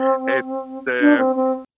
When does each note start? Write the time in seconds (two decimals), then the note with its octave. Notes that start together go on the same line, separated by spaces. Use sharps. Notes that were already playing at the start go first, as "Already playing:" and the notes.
Already playing: C4
1.00 D4
1.17 C4
1.36 C4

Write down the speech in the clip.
et äh,